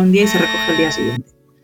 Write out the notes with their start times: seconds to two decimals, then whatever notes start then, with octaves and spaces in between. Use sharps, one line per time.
0.21 A3 A#6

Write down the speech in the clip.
un día y se recoge el día siguiente.